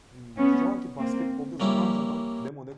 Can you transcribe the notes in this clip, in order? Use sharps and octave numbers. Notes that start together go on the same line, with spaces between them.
B3 C#4
A#3 C4
F3 G3 A#3 C#4 E4 G4